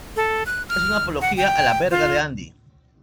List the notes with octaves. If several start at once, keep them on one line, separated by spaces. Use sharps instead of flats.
A4
F#6
F6
F#5
G5
F4